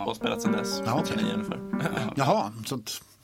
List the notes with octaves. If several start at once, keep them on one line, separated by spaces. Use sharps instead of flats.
A#3
G3
C#4
G3
G3
G3
G3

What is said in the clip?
och har spelat sedan dess, Ja, okej. 2009 ungefär. Jaha, så att,